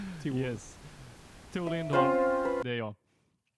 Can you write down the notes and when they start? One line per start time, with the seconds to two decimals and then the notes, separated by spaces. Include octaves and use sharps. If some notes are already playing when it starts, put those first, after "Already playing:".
1.67 E5
1.93 C4 C#4 F4 C5
2.45 B4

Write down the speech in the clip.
Tor. Yes. Tor Lindholm, det är jag.